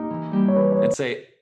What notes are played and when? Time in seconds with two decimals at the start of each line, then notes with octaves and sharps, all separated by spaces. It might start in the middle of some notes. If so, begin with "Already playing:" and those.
Already playing: A#3 D#4 G4
0.10 E3
0.31 G3 A#3 E4 G4
0.48 C#5
0.56 E3 B4
0.72 C#5